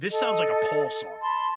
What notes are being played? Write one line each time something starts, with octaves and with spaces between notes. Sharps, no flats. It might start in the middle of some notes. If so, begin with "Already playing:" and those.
A4 D#5
A5 B5 C6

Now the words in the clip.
This sounds like a Paul song